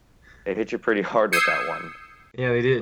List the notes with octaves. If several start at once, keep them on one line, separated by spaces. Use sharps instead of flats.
D#6 E6 G6 G#6 C7 C#7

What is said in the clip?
they hit you pretty hard with that one. yeah, they did.